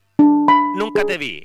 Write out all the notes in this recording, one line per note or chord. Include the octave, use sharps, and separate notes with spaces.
D4
B5
G#4